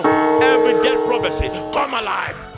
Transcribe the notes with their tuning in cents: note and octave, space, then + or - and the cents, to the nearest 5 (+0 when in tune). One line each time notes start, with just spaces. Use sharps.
D#3 +0 A4 -30 C#6 +0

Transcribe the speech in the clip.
every dead prophecy come alive.